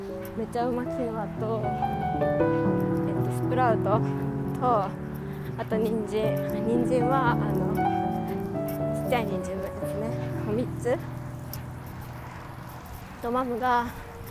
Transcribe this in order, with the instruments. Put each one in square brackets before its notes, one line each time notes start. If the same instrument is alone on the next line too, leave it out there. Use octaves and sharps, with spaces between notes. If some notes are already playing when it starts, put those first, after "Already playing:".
Already playing: [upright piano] G3
A2 C#5
A1
E3
E2 E5
E1
B2
D2 F#5
G5
E1
F#5
D3
D5
A2 B4
B1
E3
B2
E2
F#3
C#3
D2
F#3
D3 C#5
D2
G3
B2
B1
F#3
C#3 D5
C#2
E3
D3 F#5
D2
F#3
A2 F#5
G5
F#5
A1
G3
D3 E5
D2 E5
F#3 D5
F#2 C#5
F#1 C#5
D3 D5
B2
E2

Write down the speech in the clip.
めちゃうまキヌアと、えっと、スプラウトとあと人参。人参はあのちっちゃい人参のやつね。お3つ。とマムが、